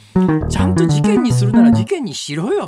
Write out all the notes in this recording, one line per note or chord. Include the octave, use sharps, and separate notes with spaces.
F#3
D#3
D#1
F#2
E3
D3
G#3
B3
B2
A#3
A2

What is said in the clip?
ちゃんと事件にするなら事件にしろよ。